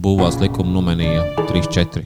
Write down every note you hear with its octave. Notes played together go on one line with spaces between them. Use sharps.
F1 B1 A#2 C#3 F4 F#4 B5
F1 D2 D3 D5
D#3 E3 G#4 A4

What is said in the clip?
būvās likuma nomainīja 3-4